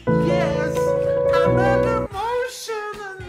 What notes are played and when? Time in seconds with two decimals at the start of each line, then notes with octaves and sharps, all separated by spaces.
0.07 E2 C#3 E3 A3 E4 B4
0.30 C#5
0.54 B4
0.76 B4
0.87 C#5
0.96 B4
1.06 C#5
1.16 B4
1.25 C#5
1.35 B4
1.45 B1 B2 B3 E4 C#5
1.55 B4
1.66 C#5
1.74 B4
1.85 C#5